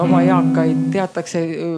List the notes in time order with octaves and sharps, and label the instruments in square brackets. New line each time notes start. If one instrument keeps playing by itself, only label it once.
[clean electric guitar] D#3 E3 B3 C4